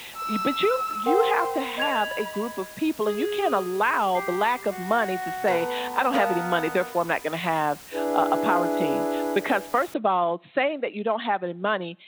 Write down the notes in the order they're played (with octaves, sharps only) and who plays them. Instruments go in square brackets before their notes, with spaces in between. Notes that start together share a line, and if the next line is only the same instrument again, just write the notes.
[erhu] E6
[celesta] A#4 F#5 G5 [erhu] C5
[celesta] D#5 G#6 F7 [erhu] B5
[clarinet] G#4
[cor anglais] G4 [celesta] C7
[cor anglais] F#4
[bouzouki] A3 B3 A#5 [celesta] B4
[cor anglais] B3 [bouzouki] A#4 D#5 A5 [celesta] F5
[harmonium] D4 E4 G#4 B4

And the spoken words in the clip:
But you you have to have a group of people, and you can't allow the lack of money to say, "I don't have any money, therefore I'm not going to have uh, a power team." Because first of all, saying that you don't have any money